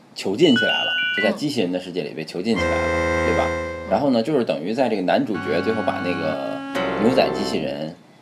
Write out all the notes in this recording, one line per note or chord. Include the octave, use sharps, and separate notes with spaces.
F#7
F#6
F7
F7
D7
B6
E2 C5
G2 C#4 F#5 C#6
C2 F3 F#3 C4 F#4 A4